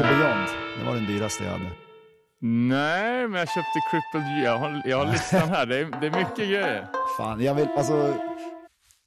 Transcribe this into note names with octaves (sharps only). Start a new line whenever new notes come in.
E4 A4 A#4 D5 A#5
A5
G5
F#5
D3
A#3 C4 F#4
C#4 F#5
C5
E4 F4